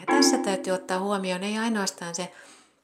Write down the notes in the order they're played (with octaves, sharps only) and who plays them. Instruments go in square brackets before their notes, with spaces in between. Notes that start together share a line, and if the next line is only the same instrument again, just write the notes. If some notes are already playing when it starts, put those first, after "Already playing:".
[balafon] C4 C#4 D#4 F4 A4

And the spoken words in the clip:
Ja tässä täytyy ottaa huomioon ei ainoastaan se